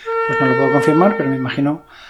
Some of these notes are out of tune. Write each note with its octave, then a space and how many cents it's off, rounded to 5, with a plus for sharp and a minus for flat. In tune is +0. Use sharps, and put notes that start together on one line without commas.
A#4 -45